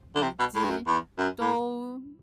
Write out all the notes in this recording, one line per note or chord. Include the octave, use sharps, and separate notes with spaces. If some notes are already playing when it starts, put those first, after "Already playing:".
D3
C3
B2
A2
G2
F#2
E2
F#2
A2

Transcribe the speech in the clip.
遗迹。都